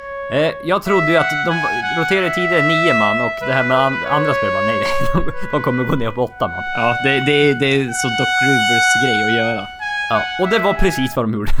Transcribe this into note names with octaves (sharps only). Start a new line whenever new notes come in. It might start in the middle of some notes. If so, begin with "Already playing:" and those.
Already playing: C#5
E5
F#5
G#5
F#5
E5
B4
B4
C#5
B4
F#5
F#5
G#5
F#5
E5
G#5